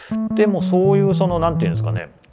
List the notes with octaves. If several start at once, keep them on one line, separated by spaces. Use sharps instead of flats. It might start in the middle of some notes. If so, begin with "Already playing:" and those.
A3
A3
F#3
D3
E3
G1
E3
A2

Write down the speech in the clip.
でもそういうそのなんていうんですかね。